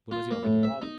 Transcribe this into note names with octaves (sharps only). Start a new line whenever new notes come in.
F4
A#3
A2
E5
D#4